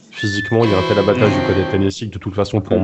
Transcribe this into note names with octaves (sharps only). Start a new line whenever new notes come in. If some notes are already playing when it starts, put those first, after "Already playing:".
A6
E3 E4 F#4 C5
C3 D#3 F3 F#3 C4